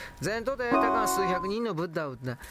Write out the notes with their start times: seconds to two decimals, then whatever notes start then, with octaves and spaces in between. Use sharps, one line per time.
0.72 C#4 E4 F#4 C6 D#6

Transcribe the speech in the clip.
全都でたかが数百人のブッダを撃った。